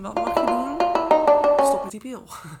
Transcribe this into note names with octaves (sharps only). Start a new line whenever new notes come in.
F4
F4
E4
F4
F4
E4
D#4
D4
D4
C#4